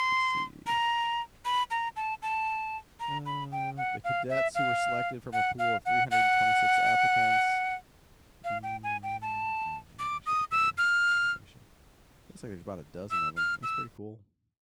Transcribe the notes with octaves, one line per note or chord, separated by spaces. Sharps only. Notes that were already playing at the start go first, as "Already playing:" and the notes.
Already playing: C6
A#5
B5
A#5
A5
A5
A#5
B5
G5
F#5
F5
E5
F5
F#5
F5
F#5
F#5
F5
G5
G#5
G5
A5
D6
D#6
E6
F6
E6
F6
E6